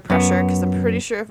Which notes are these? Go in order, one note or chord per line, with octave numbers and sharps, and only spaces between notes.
F#2 B3